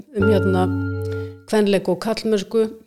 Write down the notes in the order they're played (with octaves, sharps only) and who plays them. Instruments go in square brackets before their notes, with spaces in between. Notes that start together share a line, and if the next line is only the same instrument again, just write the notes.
[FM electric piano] G2 C#4 A4 F6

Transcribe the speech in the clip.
um hérna kvenleik og kallmörsku